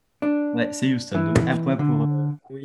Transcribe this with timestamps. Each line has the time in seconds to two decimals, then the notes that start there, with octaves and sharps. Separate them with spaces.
0.22 D4
1.15 E3
1.79 D3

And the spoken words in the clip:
Ouais, c'est Houston. Donc un point pour, euh, Oui.